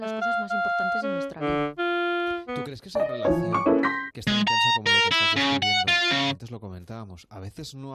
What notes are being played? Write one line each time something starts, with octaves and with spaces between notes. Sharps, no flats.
A3
F5
F5
C#4
D3
F4
B3
D5 D#5
E3 F3 C#5
C#6 D6
A#3 C#4 E4 G#4 A4 B4
C6 G6 A#6 B6
G#3
A#5
A#4
E4
C#3
F#5
F4
C#3